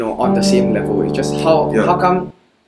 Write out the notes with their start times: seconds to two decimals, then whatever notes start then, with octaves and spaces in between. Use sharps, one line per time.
0.23 D2 G3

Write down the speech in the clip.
know, on the same level. It's just how Yeah. how come